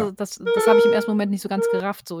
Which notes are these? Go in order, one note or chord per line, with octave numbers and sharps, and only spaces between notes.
A#4
A4
A#4
A#4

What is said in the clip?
ist das das habe ich im ersten Moment nicht so ganz gerafft so.